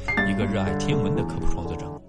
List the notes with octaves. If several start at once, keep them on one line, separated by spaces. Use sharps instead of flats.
C7
G2 A6
G2
D3
A3
E2
E2
D3